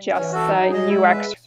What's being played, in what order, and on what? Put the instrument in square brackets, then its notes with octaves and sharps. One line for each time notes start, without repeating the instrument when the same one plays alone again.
[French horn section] E3 [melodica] C#4
[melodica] F#4 A4
[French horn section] F#3 [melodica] D#4
[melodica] G#4 D#5
[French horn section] G#3 [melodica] E4
[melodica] B4 E5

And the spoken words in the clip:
just the UX